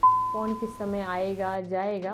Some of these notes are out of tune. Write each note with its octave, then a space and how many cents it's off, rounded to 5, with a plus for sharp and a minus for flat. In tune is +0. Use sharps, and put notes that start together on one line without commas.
B5 +45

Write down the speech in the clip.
कौन किस समय आएगा, जाएगा?